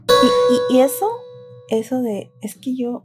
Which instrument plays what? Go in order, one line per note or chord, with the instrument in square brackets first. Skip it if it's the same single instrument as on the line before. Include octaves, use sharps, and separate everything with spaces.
[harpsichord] B4 C#5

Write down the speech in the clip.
Y, y, y eso, eso de, es que yo